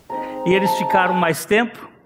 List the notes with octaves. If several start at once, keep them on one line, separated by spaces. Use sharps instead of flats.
G#3 C4 D#4 A#5
A#5
A5
G#5 A5